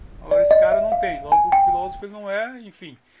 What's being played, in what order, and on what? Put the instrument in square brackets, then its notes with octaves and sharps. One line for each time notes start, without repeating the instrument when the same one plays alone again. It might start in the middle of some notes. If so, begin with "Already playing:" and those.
[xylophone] D5
D#5
E5
F5
G#5
G5